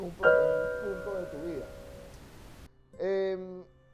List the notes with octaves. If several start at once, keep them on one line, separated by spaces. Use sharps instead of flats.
B4 C#5 D#5 F6 G6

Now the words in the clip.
un, punto de tu vida. Em,